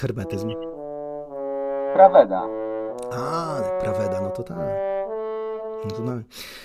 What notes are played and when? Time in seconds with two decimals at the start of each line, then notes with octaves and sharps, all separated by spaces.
0.19 E3
0.73 D3
1.28 C#3
2.36 A2
2.90 B2
3.44 F#3
4.52 G3
5.06 A3
5.60 A3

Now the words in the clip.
hermetyzm? praweda. A, jak praweda, no to tak. No, to